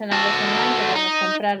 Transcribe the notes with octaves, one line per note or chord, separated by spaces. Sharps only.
F#4 A4
D#4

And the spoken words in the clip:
en la web online que podemos comprar